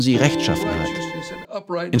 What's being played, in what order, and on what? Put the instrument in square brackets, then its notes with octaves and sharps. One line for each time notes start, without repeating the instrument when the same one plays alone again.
[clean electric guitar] E3 [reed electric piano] D4 E4 G4 [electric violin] C5 A5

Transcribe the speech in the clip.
Sie Rechtschaffenheit. In